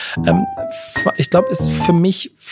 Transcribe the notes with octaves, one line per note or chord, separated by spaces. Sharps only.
E2
G5
E5
A#6
C5
D#2
A5